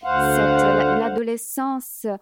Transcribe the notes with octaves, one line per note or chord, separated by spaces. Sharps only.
D2 C5 F5 F#5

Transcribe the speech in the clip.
cette la- l'adolescence.